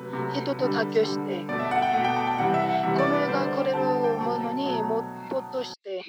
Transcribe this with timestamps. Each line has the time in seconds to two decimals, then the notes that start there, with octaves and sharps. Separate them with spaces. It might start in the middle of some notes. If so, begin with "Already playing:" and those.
Already playing: C3 F#3 A3 B4
0.13 C3 F#3 A3
0.59 D3 G3
1.03 D3 G3
1.49 B2 A3 D5
1.60 E5
1.71 F#5
1.82 G5
1.93 B2 A3 F#5
2.04 G5
2.17 A5
2.27 G5
2.38 C3 E3 G3 F#5
2.54 E5
2.69 F#5
2.83 C3 E3 G3 E5
2.99 D5
3.13 B4
3.29 D3 G3 C5
3.44 D5
3.58 G5
3.73 D3 G3 A5
3.89 A5
4.04 G5
4.19 B2 F#3 A3 A5
4.64 B2 F#3 A3